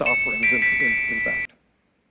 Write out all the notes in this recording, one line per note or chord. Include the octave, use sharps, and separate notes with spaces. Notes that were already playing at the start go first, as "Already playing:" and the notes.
C#7 E7
B6 D7
B6 D7
B6